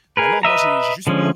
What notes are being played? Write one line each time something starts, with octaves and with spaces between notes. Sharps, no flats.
G#4 A#4 B4
B4 D#5 E5 A#5
D3 F3 G#3 C#4